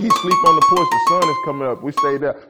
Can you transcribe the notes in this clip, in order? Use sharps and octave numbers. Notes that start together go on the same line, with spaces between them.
C#6
D6
C#6
C#6
C#6
C6
A#5
C#6
C6
C#6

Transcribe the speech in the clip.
He sleep on the porch. The sun is coming up. We stayed there.